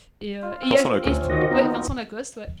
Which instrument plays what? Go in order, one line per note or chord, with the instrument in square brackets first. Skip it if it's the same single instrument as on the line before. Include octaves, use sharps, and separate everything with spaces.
[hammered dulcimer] F4
C4
[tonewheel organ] D2 [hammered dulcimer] C3 C#4
[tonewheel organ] D#3 F#4 D#5 [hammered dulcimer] G4
[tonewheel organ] B3 D#4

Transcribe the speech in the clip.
Et, euh, et il y a- Vincent Lacoste. et- ouais, Vincent Lacoste, ouais.